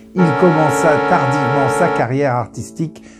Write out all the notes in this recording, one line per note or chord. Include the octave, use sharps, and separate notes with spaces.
D3 C#4 A4 A#4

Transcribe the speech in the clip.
il commença tardivement sa carrière artistique